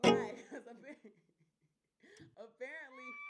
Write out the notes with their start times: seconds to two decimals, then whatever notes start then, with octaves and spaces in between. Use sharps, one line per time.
0.04 F#3 A#3 D#4 G#4